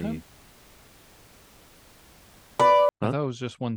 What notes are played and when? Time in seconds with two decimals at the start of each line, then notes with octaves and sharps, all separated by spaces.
2.60 B4 D5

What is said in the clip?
time? I thought it was just one.